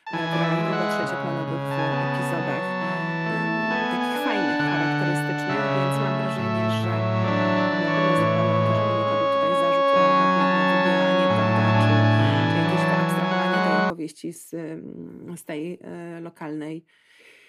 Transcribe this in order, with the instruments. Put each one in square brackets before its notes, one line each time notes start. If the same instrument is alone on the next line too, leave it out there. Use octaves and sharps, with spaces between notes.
[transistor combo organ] A5
E3 G#5
D5
E5
G#3
F#5
C#3
C#3
A5
G#5
B3 A5
F#3
E3
A3
B3 G#5
G#5
D4
F#5
D3 F#5
G#5
F#5
D4
C#3 E5
A3
A2
F#3
D5
D4 E5
D5
E3
C#5
A2
G#3
C#4
C#4
F#3 G#5
C#4 A5
F#3 G#5
A2 G#5
A5
G#5
A5
D4 G#5
G#5
E3
G#5
F#3 A5
G#5
F#3
G#5
F#5
G#5
G#3 F#5